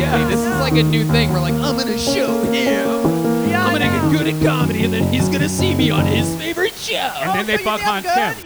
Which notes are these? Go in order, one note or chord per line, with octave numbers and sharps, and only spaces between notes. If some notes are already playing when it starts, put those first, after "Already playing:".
Already playing: D#2
A#3
A#3
D#2
D#3
D#3
D#2
D#2
A#3
A#3
A#3
C#4
A#3
A#3
C#4
A#3
E3
A#3
G#2
A#3
F#1
D#3
D#3
D#3
F#2
F#2
F#1
F#2
F#2
F#1
D#3
F#1
E3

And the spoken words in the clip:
yeah. This No. is like a new thing. We're like, I'm gonna show him. Yeah, I'm I gonna know. get good at comedy, and then he's gonna see me on his favorite show. And then Oh, they so fuck you think I'm Hans good? Tim.